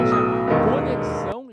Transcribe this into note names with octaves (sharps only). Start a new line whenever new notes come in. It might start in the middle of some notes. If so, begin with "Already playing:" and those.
Already playing: B1 A2 F#3 B3 E6
D#6
E1 D#2 D#3 G#3 B3